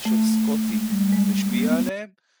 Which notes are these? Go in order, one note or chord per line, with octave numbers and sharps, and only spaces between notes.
A3
G#3
G3
G#3
G#3
A#3
B3